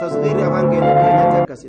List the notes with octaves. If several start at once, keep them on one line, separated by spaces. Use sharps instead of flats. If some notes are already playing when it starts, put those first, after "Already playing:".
Already playing: E5
D3
D2
D2
D2
D3 F5
F3
D2